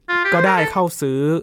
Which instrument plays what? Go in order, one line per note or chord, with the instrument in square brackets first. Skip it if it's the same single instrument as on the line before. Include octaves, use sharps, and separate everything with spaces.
[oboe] F4
G4
C5
A#4
A4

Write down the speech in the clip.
ก็ได้เข้าซื้อ